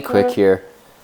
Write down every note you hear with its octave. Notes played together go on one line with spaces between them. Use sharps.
B3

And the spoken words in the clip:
quick here,